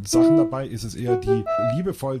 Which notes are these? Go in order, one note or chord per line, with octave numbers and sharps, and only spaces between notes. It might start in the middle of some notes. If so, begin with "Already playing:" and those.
E4
F#4
G4
E5